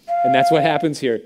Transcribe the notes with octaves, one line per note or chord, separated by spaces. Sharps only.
F5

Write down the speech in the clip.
And that's what happens here.